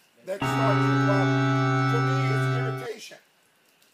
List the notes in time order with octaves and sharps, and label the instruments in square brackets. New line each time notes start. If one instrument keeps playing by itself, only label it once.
[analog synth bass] C3 [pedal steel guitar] C#4 G#4 A#5 [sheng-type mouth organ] G4 E5 F#5